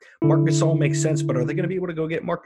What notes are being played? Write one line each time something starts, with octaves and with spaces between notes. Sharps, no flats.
D3 E4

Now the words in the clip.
Marc Gasol makes sense, but are they going to be able to go get Marc